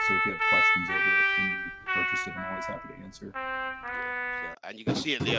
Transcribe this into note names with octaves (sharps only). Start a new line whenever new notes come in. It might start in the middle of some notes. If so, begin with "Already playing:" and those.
Already playing: A4
A4
G4
F#4
E4
C4
B3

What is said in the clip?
So if you have questions over it and you purchased it, I'm always happy to answer. Yeah, so, and you can see it there.